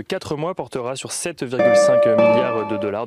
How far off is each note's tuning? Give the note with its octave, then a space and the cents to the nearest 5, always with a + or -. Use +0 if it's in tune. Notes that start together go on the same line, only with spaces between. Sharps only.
D5 +0 F5 +35
D5 -15 A5 -20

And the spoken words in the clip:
4 mois portera sur 7,5 milliards de dollars